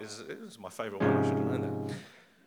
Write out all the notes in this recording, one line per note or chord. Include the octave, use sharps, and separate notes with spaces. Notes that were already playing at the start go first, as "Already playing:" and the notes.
G#2 C3 F3 G#3 C#4